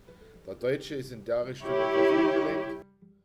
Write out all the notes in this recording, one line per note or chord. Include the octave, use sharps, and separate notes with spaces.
E4 G4 C#5